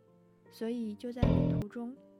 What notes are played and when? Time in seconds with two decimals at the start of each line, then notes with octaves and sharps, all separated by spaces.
1.22 E1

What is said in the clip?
所以就在旅途中